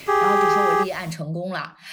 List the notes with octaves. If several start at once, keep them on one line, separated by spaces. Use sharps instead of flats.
G4 G#4